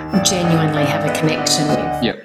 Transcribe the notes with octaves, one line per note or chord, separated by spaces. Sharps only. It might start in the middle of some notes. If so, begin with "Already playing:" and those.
Already playing: D#2
G#1 D5 F5
G#1 D#5 F#5
G#1 D5 F5
B3 B4 D#5
D3 D#5 F#5
D2 D#5 F#5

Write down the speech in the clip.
genuinely have a connection with. Yeah.